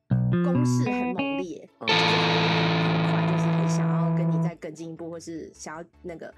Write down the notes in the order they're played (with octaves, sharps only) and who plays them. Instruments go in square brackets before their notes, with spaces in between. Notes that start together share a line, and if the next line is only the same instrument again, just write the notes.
[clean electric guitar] B1
F3
B2
B3
C#4
[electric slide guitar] E3 F4 A4